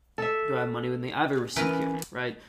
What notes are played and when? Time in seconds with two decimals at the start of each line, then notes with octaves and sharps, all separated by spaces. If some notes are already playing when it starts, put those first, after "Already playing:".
0.18 A4 E5
1.56 E3 C#4 A#4 B4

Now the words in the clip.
do I have money with me? I have a receipt here, right?